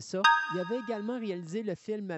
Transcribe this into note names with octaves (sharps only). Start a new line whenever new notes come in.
A#5 D#6 G6 G#6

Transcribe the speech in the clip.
ça. Il avait également réalisé le film